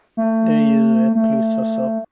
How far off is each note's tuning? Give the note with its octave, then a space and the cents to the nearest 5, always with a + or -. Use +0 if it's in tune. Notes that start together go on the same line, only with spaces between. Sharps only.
A3 +30
A3 +20